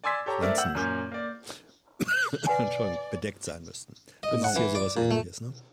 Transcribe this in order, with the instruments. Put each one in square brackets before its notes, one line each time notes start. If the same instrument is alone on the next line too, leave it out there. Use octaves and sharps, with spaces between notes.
[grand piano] D5 G#5 C6 E6 G#6 B6
G4 A4 C#5 A5 A#5
A3 C4 D4 A#4 D5 E5
F#5 E6 G6 F#7
F#2 A#2 C#4 A#4 G6
A#3 D5
[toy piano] B4 F#5 G#5 [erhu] D5
[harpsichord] D#5
F#5
E3
D5
A#2
A3